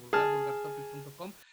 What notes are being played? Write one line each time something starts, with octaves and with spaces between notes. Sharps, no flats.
G#4 A5 F6